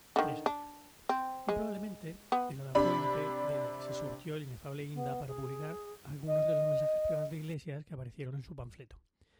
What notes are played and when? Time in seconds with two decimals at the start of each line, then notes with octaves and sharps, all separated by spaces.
0.16 D3 D#3
0.46 D4
1.09 C4
1.49 G#3
2.32 B3
2.75 C3 D4 B5
4.95 B3
5.27 G#4
6.27 D#5